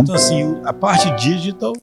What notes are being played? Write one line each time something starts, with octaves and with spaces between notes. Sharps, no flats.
C2 B2 F#3 C5 E5
G5
D5 F#5